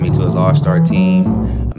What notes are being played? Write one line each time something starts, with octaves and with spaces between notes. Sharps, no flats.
E3
A1 A2 D3
E3
D3
D3
E3
A3
F#3
B1 A2 A3